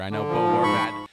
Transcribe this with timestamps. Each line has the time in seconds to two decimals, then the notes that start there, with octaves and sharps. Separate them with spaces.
0.11 D3
0.29 F3
0.46 G#2
0.63 G#2 B5 C#6